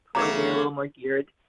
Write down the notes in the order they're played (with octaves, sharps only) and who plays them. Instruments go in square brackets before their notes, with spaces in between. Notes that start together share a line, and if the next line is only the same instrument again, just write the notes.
[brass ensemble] E2 A3 [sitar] C#3 F#3 [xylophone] A#5 D6 G#6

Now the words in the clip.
probably a little more geared